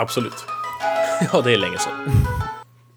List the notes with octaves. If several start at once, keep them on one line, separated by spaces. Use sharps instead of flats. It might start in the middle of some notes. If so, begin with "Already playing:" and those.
E6
E6
E6
D#6
B5
C#4 E4 G#4 F#5
E5
E5
D#5
D#5
B4
C#4 G#4
B4
A4